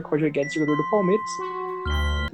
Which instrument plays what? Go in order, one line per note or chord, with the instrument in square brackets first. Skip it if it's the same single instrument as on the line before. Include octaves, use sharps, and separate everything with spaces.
[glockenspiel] B6
C6
[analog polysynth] F#4
[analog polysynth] D2 B6 [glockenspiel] F6 G7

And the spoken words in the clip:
que o Roger Guedes é jogador do Palmeiras. Uhum.